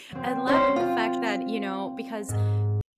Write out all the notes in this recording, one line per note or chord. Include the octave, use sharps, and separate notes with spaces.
F#3 C4
C#4 C5
C4 F4
G#2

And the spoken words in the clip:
I love the fact that, you know, because